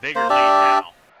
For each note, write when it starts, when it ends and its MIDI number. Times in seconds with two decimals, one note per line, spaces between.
0.15 0.28 58
0.15 0.28 72
0.30 0.78 62
0.30 0.78 67
0.30 0.78 74
0.30 0.78 76